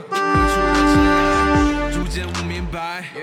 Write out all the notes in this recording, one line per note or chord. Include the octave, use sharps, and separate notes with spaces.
D4 G4